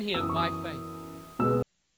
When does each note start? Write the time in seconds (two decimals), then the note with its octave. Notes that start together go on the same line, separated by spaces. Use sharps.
0.14 F#2 E3 B3 E6
0.21 D#6
0.29 C#6
0.36 D#6
1.39 B2 G#3 B3 E6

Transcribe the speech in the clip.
Him by faith.